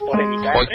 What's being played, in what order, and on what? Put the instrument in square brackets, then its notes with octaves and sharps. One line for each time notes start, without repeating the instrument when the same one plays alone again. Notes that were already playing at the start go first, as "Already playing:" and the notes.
Already playing: [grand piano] G#4
[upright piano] G#3